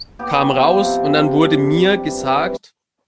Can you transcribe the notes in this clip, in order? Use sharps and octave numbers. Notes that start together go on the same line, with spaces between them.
B3 G4
F3
C3
C3
D4
G3
E3
E3